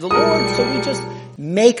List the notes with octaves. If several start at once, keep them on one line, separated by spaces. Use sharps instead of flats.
B1 G3 G#3 F4 A#4 A5 D#6 C#7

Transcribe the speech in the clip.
the Lord, so we just make